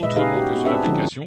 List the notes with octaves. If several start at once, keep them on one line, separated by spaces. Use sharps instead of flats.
A#2 G#3 B4 D#5 E5
D#4 G4 G#4 B4 D#5 F5
C#4 F#4 G4
B3 F#4
C4 D4 G#4 B4 E5
D3 F3 G#3 C#4 D#4